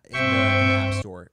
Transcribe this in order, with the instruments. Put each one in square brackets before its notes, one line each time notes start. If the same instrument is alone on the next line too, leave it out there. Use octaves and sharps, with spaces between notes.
[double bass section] G2 C4 [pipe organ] E5 G5 C#6